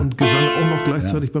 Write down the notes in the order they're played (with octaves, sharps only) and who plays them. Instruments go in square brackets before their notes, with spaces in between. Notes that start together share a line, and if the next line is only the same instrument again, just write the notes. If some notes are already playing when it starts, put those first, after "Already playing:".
[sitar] A3 F4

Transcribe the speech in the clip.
und Gesang auch noch gleichzeitig ja.